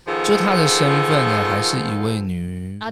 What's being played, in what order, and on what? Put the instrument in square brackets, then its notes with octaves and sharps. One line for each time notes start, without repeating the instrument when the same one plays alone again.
[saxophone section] D#3 F3 B3 F4 G#4 A4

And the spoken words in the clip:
就她的身份呢，还是一位女啊、哦？